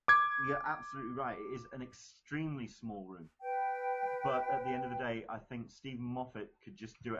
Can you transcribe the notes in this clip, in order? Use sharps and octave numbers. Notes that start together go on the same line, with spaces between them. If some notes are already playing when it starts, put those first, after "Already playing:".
D6 G#6
B4 G5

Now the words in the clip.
You're absolutely right. It is an extremely small room. But at the end of the day, I think Steven Moffat could just do it